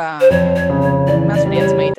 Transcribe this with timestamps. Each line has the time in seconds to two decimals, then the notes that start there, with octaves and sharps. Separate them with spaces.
0.20 C5
0.30 F2 C#5
0.56 C#5
0.69 C#3
0.82 C#5
1.07 E3 D5
1.34 D5
1.46 G3
1.55 C5
1.59 C#5